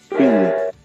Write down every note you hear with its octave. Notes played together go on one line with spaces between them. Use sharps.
G4 A#4 C#5 E5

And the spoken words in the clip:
Quindi